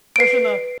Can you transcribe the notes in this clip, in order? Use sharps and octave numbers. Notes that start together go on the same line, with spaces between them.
D7
B4 C7